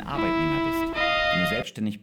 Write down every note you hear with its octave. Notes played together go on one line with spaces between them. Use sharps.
E4
D#5 F5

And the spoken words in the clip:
Arbeitnehmer bist. Wenn du selbstständig